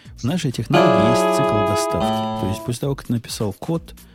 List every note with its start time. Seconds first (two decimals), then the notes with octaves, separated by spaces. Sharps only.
0.74 F#3 D4 E4 F4 G#4
2.01 A2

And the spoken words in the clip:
В нашей технологии есть цикл доставки. То есть после того, как ты написал код,